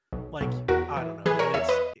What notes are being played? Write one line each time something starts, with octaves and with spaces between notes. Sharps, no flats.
B1
B1
E2 F#4 A#4
E3
E3 G#4 B4
A#4 C#5
E2 C#5 E5
B4 D#5